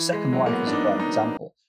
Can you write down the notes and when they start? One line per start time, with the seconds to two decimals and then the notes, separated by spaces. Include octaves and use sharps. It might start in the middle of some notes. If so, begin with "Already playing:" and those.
Already playing: E3
0.13 G#3
0.33 F#3
0.46 A#3
0.53 B3
0.67 D4
0.73 D#4
1.00 D#4